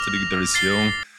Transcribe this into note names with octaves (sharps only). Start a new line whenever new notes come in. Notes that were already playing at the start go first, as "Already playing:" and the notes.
Already playing: D6 F6 A#6 F7
A6 C7 G7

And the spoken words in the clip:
der Digitalisierung